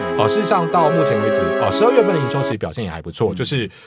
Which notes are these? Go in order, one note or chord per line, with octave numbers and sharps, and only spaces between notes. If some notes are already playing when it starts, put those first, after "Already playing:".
Already playing: C4 E4 G#4
G#3 C4 G4 C#5 E5
C#4 E4 G#4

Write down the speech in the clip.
哦。事实上，到目前为止。哦，十二月份的营收其实表现也还不错，嗯、就是